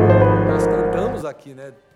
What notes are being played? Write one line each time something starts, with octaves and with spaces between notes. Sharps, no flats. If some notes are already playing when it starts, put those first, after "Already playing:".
Already playing: G#1 G#2 F3 A3
C5
B4
A#4